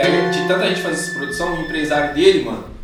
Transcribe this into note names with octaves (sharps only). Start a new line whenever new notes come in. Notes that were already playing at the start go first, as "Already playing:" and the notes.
F3 F#4 C6 A6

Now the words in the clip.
Aí de tanta gente fazer essa produção, o empresário dele, mano,